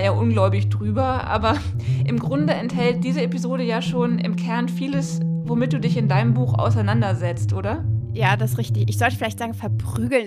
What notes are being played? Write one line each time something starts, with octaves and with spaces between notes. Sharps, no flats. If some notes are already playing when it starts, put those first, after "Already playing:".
Already playing: G#2
G2
F#2
F2
E2
F2
G2
F#2
A#2
C3
C#3
D3
D#3
F3
F#3
F3
E3
F3
E3
F3
E3
D#3
D3
D#3
F3
C#3
C3
B2
C3
G#2
A2
G#2
B2
A#2
A#2
G#2
G2
F2
A2
A#2
C3
B2
A#2
A2
G#2
G2
A2
F2
A#2